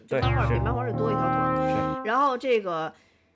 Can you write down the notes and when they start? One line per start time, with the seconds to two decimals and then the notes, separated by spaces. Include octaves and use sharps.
0.22 C#2 A#2
0.94 D#2 C4